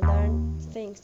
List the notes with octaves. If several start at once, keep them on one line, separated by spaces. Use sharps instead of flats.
D#2